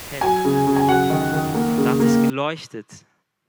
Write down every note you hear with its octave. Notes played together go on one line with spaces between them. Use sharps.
F#3 G#5
C#3
C#3
G#5
F#3 F#5
D#3
D#3
A#3
C#3
A#3